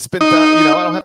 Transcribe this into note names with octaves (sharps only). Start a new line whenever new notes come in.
D#4